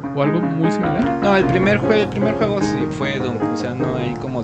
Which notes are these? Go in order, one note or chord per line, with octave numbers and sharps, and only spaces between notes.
C#3
G#3 D#4 G#4
C#3
G#3 D#4 G#4
C#2
C#3 A#3 F4
C#2
C#3 A#3 F4
G#2
F3 C#4 G#4
G#2
F3 C#4 G#4
D#3
G#3 D#4 G#4
D#3
G#3 D#4 G#4
G#2
D#3 A#3 D#4 G#4
G#2
D#3 A#3 D#4 G#4
A#2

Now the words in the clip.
¿O algo muy similar? No, el primer, jue el primer juego sí fue Doom, o sea, no hay como